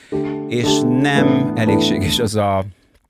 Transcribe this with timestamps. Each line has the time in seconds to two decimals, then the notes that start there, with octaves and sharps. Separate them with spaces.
0.12 D3 A3 G4
0.63 D3 A3 G4
1.15 A2 E3 B3 D4 A4
1.67 A2 E3 B3 D4 A4